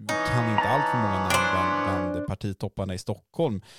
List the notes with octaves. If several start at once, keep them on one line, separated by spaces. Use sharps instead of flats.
E3 B3 C#4 D#4
A5 A#5
D4 C5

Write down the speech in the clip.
kan inte allt för många namn bland, bland partitopparna i Stockholm.